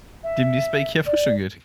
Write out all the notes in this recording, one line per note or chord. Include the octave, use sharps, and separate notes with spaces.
E5
D5